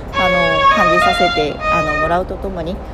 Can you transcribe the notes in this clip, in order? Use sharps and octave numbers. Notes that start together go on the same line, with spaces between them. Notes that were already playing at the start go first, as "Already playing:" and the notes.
C#5
D#5
F5
D#5